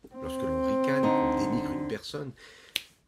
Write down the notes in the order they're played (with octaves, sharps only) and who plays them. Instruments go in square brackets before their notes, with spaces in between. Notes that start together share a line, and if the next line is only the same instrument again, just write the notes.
[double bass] C4
[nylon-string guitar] D3 D#4